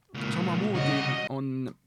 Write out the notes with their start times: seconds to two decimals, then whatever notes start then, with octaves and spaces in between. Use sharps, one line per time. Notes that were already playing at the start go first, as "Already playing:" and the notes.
0.14 C#2 A#2
0.74 C#3 G3 F#4 D#5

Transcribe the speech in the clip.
samamoodi on